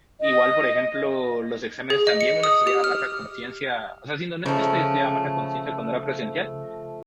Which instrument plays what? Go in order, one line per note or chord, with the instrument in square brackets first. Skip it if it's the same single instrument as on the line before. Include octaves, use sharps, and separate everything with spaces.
[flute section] D#5
[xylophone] G#4
D#5
C#7
D#6
G4
F6
[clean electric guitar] C#3 [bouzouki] F3 A3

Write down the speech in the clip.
Igual, por ejemplo, los exámenes también uno estudiaba más a conciencia, o sea, siendo honesto, yo estudiaba más a conciencia cuando era presencial,